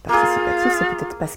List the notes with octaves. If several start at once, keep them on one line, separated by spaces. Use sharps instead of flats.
A#3 F4 G#4